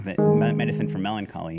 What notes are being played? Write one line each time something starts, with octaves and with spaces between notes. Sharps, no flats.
D#3 G#3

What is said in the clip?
the Me- medicine for melancholy.